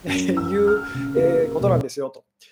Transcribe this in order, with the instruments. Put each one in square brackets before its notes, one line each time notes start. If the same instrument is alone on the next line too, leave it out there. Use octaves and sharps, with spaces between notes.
[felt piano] F#2
E6
F6
C#3
A#3
E1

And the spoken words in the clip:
と いう、えー、ことなんですよと。